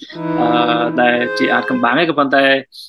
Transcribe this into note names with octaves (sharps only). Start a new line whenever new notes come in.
E3 D#4
G#4 C5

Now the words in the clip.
អឺដែលជាអាចកំបាំងទេក៏ប៉ុន្តែ